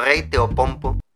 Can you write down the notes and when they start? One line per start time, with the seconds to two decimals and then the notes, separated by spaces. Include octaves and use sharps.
0.16 D#2
0.37 G#2
0.51 C2
0.66 D3
0.84 F#1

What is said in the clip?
rey Teopompo,